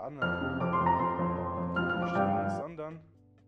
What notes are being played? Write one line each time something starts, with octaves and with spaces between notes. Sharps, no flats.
F2 F6
C3
F2 D6
C6
F2
A#5
F2 C6
F2
F2
F2
F3 F6
F6
F3
D6
G2 G5
G2